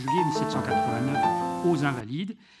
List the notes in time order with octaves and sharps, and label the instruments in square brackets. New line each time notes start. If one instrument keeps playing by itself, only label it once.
[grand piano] A#5
D#3 A5
A3
G2
A3 G5
D4
A#2
G5
F3 A5
C4